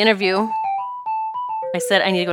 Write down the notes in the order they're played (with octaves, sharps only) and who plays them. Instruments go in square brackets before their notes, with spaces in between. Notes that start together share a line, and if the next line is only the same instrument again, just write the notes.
[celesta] F#5
A5
A5
G5
B5
A5
B5
A5
C5
B4
D5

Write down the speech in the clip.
interview, I said, I need to go